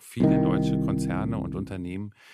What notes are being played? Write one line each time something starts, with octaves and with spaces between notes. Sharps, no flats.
C2 D#3